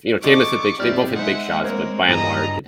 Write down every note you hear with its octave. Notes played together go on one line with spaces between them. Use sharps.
G#1 A4 D5 C#6 D6
B1 C4 E4 G4 D5 F6
G#3 D#4 C5 E5 F#5
A#3 C4 A#4 C#5
C#2 G2 E3 G3 D#5 A#5